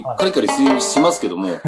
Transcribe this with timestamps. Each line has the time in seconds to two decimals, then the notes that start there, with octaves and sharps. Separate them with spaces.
0.19 D5
0.48 C#4
0.66 G3 A3
0.97 F5